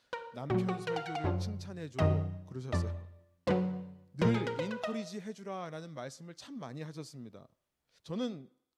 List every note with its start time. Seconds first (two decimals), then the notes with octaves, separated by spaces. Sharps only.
0.13 A#4
0.50 A#2 F#3 F#4
0.69 F#4
0.87 A#4
0.96 F5
1.06 F#5
1.15 F5
1.24 F#2 D3 F3
1.99 F#2 D#3 F#3 D#5
2.72 F2 F3 D5
3.47 F#2 D3 F#3 B4
4.22 A#2 F3 A#4
4.34 G#4
4.47 A#4
4.59 B4
4.71 B4
4.84 D#5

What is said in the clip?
남편 설교를 칭찬해줘. 그러셨어요. 늘 인커리지 해주라 라는 말씀을 참 많이 하셨습니다. 저는